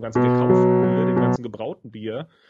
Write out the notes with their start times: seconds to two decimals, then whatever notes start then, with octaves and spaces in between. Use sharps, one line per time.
0.15 B2
0.49 F#3
0.83 F#3
1.16 B2